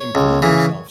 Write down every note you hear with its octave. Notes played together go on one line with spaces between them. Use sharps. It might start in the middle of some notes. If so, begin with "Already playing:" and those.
Already playing: C#5
C#2
C#3 E3